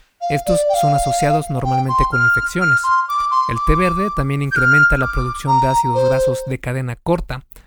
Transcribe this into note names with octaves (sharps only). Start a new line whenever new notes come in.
F5
D5
G5
F5
G5
C6
F6
F6
C6
D6
C6
D6
G6
F6
F6
D6
A#5
C5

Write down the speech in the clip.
Estos son asociados normalmente con infecciones. El té verde también incrementa la producción de ácidos grasos de cadena corta,